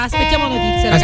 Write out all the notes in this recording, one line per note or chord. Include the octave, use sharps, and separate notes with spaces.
D#4
F4